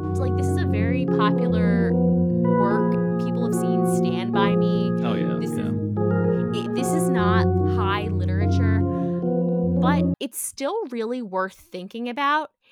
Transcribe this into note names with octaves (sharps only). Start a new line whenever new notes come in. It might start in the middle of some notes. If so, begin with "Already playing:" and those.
Already playing: F#2 D#3 F#4
C#3
F3
F3 G#4
B3
F2
B3
A#3
F3 B3
A#2
B4
F3 G#4
A#2
G#4
F3 F#4
A#2
F3 G#4
A#2
D#3
G#2
F3 G#4
A#4
G#4
A#2
G#4
F3 F#4
F#2
D#3
F#2
C#3 F4
F3
F3 B3
B3
F2
C#4
D#4
C#4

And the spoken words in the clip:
like this is a very popular work. People have seen Stand by Me. oh yeah. This yeah. is it, this is not high literature, but it's still really worth thinking about